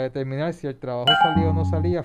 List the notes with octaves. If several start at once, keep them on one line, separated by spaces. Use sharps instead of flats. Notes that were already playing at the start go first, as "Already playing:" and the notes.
F5 G5 F#7
G#5
F#2